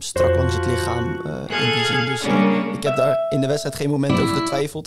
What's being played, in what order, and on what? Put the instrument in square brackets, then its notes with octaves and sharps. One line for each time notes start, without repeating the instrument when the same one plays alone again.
[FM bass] F2 [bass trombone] F3 [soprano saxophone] F#4 [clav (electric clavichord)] C5
[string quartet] G#4 A4 F5 F#6 G#6
C#3 G3 G#3 A#3 C#4 D4
[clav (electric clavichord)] E5
[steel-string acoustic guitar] E4 [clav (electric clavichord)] D5